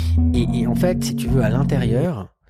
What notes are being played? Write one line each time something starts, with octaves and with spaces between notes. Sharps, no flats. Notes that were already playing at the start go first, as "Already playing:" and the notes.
Already playing: E2
B3
F1
A#3
C#3
F1
C3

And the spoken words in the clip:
Et, et en fait, si tu veux, à l'intérieur,